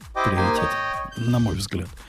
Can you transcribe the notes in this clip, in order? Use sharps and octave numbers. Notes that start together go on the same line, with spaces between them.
E4 G4 C5 D#5 G5 D6
A#3 D#4 G4 C5 G5 G#5
C#5 D#5 G5
G6